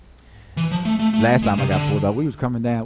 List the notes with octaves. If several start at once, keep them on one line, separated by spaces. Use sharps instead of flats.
E3
F3
A3
A3
A3
G#3
C3
D3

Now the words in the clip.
Last time I got pulled up, we was coming down.